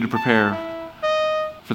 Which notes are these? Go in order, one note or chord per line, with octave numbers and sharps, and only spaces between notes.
A5
E4
D#5